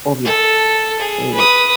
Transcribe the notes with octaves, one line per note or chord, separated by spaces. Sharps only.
A4
G#4
B4 D#6